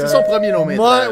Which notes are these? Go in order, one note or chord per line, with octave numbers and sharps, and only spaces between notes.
D#5